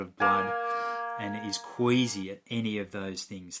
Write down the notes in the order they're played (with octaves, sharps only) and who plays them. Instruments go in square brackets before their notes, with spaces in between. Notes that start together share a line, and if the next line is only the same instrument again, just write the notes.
[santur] A#3 G#5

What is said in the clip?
of blood, and is queasy at any of those things.